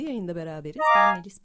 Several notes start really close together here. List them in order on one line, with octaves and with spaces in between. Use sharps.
D#5 A#5 D6 F5 G#5